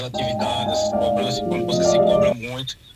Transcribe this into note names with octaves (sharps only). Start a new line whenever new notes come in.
G#2 D#5 G5
G#2 F5 G#5
G#2 D#5 G5
G#2 D5 F5
G#3
F3
F3 D#5
D5 F5
G#3 D#5
D5